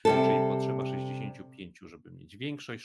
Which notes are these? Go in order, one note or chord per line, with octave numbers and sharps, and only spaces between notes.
C3 G3 A4